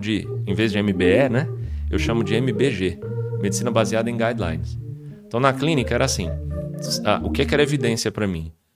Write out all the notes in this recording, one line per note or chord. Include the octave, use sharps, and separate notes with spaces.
A#2 G4
G#4
G3
G#4
C4 G4
F4
G4
A#2
D2
D#4
D3
F4
G4
F3 G#4
G#4
A#4
G#3
A#2 A#4
G3
A#3
A#2
D#2
D3
G#3
C4
A#4
D#2 C5
A#4
C5
D3
D#5
D5
F3 D5
D5
A#3 C5
D#2 D#4
D3 G4
G4